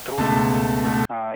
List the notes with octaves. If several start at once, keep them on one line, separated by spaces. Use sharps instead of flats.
C#2 B2 A3 A5
B2 A3